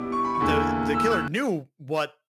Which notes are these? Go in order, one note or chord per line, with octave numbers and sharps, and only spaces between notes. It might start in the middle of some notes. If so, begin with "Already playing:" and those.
Already playing: B2 G3 B3 E4 D6
C#6
B5
C#6
E2 D3 A#3 E4
E6
F#6